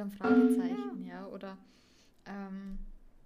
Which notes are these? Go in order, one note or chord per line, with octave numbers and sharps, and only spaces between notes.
B3 C4 A4